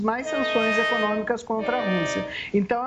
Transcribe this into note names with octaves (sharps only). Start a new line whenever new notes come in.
E3 A3 D#4 D#5
C3 D#4 D5